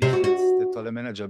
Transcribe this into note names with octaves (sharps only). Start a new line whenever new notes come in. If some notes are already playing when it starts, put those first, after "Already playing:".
C3
F#4
F#4